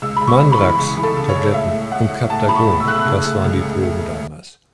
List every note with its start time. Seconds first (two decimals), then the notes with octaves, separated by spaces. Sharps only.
0.02 C#2 E6
0.16 C#2 B5
0.27 C#6
0.40 C#2
0.52 B5
0.59 E3
0.78 C#2
0.97 E3
1.03 A4
1.16 C#3
1.29 C#5
1.35 C#2
1.54 A2 E5
1.73 A3
1.92 A2 F#5
2.11 A2
2.30 A2 A5
2.49 A2 B5
2.55 C#6
2.68 A2
2.80 E6
2.87 A3 F#6
2.95 E6
3.05 C#3
3.25 A3
3.44 C#2
3.63 A3
3.82 A3
4.01 A3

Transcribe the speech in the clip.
Mandrax-Tabletten und Captagon. Das waren die Drogen damals.